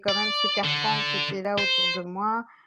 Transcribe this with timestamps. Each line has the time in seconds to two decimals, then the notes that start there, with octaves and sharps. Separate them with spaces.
0.09 D5
0.64 D3
1.58 C5